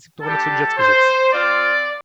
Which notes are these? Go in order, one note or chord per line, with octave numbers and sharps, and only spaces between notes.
G3 D4 G4 A4
C5
C4 F4 D5